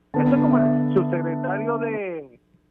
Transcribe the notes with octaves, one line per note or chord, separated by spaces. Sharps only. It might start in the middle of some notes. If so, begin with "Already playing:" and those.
D3 B3 D4 A5
E5